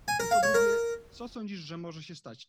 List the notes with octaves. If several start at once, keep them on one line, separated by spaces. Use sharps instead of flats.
G#5
A#4
F5
C#5
A#4